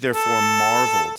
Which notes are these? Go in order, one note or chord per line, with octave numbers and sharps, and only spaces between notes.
A4